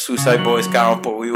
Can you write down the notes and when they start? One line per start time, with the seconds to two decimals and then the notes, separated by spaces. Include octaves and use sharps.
0.18 C#3
0.28 D#3
0.39 F#3